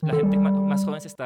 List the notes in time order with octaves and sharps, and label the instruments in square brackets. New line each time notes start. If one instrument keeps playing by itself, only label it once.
[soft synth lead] D#3
A4
G3